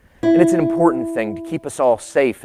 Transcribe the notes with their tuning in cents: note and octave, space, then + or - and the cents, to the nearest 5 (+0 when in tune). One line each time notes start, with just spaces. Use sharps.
E4 +10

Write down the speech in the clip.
And it's an important thing to keep us all safe